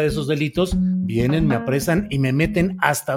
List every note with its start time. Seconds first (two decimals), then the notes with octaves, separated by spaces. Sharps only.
0.09 G#3
0.56 F3
0.71 F#3
1.19 F3
1.29 F#3
1.40 G#3
1.50 A#3
1.81 A#3
1.97 G#3
2.12 A#3
2.44 G#3
2.59 F#3